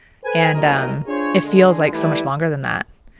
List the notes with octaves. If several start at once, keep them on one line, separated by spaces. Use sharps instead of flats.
A4 B4 C5 G#5
F#1 C2 F2 A#4 D#5
D4 F4 G#4 C5 C#5
D3 G#3
E3 G3 A3 E4 B4 D5